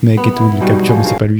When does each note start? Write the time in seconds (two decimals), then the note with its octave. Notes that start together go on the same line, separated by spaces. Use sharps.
0.17 B3
0.36 E4
0.61 G2 B2 G3 D#4
0.87 F3 G#3
1.05 A#4 C#5 F5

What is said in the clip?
mec et tout, il le capture, mais c'est pas lui.